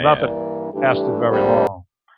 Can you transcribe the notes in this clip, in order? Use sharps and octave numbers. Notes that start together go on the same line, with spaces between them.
G2 E3 A#3 D4 D5
G2 E3 A3 D4 G4
F2 D3 G3 A#3 C5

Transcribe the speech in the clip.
nothing yeah. lasted very long.